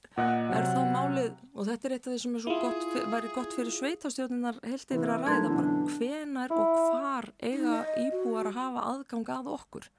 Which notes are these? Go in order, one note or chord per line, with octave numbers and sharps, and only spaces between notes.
A#2 D#5 F#5 F#6
C3 F#3 F#5
E4 F4 G#4
C3 E3 B3
B1 A3 D4 A#4 C6 G#6
F#2 B2 D3 E3
E4
D#4
D#5
F#4